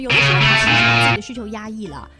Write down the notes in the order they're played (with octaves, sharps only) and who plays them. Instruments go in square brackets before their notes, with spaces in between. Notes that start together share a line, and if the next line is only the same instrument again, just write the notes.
[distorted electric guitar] C#3
A3
A#2